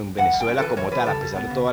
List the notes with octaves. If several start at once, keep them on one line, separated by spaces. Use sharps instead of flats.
E3 F#5
G3
G5
C#4
A4
E3 B4
E3 C#5
G3 B4
C#3 A4
G3
B3
C#3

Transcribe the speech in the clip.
en Venezuela, como tal, a pesar de toda